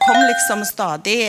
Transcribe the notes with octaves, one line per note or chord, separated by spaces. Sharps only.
G5
F#6
F5
G6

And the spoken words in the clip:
kom liksom stadig